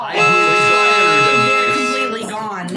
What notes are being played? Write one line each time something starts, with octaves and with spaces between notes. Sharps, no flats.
G#3 E6